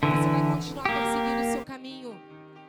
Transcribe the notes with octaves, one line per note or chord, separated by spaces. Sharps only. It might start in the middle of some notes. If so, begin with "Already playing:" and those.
D3 E3
A#3 G4